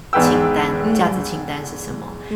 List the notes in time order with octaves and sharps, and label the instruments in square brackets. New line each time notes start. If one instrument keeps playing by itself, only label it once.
[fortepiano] E2 G#2 B4 G5 E6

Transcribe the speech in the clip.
清单、价值清单是什么，